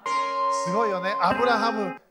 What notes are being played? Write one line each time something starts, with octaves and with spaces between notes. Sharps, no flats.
C#4 A#4 C6
C4 G#4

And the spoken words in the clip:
すごいよね。アブラハム